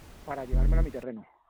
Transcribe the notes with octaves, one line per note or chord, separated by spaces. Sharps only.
F1